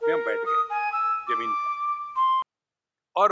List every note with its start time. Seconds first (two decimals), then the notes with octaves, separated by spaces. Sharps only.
0.02 A#4
0.46 D#6
0.70 G#5
0.92 E6
1.27 D6
2.16 C6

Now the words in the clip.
में हम बैठ गए ज़मीन पर। और